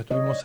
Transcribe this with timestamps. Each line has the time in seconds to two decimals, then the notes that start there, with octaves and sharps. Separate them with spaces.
0.11 F#3 C#5 D#5
0.26 D5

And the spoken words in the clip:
estuvimos